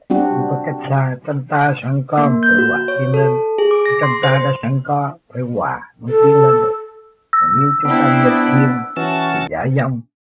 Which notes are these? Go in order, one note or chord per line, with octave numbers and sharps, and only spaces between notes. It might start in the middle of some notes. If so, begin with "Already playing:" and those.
G3 C4 D4 F#4
A#3
G6
F#4
C#5
A4
G#4
D6
A#6
C6
C5
A4
E6
B3 C4 D4 E4
E3 C#4 F#4 A5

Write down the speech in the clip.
không có cách xa, trong ta sẵn có một tự hòa tiến lên. Trong ta đã sẵn có, phải hòa mới tiến lên được. Còn nếu chúng ta nghịch thiên, thì giả dông